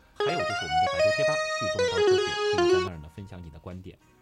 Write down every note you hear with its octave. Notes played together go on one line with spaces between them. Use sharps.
G#4
F5
D#5
F5
F#5
C#5
D#5
B4
A#4
G#4
F#4
G#4
F4
F#4